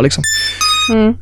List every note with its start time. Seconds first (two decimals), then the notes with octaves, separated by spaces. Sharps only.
0.24 A6
0.61 D#6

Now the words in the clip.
liksom. Mm.